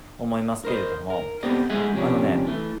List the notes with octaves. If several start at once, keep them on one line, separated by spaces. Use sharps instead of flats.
A#4 C5 D#5
A#4
B3 C4 G4 A4 D5 D#5
G#3 A3 G#4 D#5 E5 F#5
F2 C3 A#3 C#4 D4
E3 A3